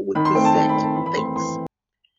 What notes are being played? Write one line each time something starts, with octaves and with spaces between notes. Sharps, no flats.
D#3 B5
C6
A3 C4 G5
A5
D#3 A5
B5
A3 C4
A5
E3 B5
B5
A3 C4 C6
B5
E3 C6